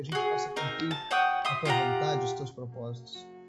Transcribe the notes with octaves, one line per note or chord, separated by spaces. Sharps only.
F#4 G#4
C4 D#4 A#4
A5
C#5 F#5 G5 D#6
E5 C6 D#6
F4 G4 F#5 A#5